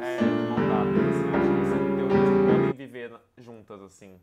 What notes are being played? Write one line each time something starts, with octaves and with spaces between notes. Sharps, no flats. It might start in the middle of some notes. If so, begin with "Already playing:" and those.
Already playing: F4
A#2 A3 D4
E2 D3 G3
C#3 F3 A3
C#2 C#3 G3 D4 F4
C#3 G3 C#4
E2 C#3 G3 C#4 G4
C#3 F3 A3